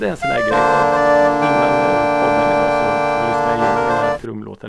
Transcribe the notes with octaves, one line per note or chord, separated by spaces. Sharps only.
F5
D5
D3 A#3 D4 C5
C5
D5
G5
G4
A#4
C5
D5